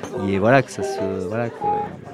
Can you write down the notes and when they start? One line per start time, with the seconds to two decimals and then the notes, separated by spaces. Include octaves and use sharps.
0.13 F#4 C5 A#5
0.80 G4 D#5 G5
0.97 A4 E5
1.61 G#4 A4 G#5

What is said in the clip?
y ait- voilà, que ça se... Voilà, que,